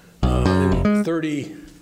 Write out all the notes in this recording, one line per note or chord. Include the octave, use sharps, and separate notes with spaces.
B1
F#2
F1
G#3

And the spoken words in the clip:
uh, in 30,